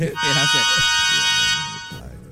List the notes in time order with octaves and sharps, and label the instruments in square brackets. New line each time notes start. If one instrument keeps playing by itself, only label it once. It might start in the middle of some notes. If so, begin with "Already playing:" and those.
[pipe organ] A#5 C#6 D#6 F#6 G6